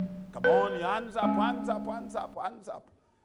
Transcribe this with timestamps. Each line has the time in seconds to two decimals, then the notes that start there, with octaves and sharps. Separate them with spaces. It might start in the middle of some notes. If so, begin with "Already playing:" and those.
Already playing: F#3
0.44 B4
1.23 G#3 C#4